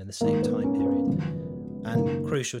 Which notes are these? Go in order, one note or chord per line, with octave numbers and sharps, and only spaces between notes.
G#1 G#2 D#3 A#3
B3
C#4
C#4
B3
G#1 F#2 C#3 F3
F#1 F#2 D#3 A#3